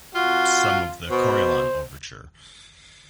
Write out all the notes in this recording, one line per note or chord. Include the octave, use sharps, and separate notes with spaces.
F2 F4 F#4
B2 C5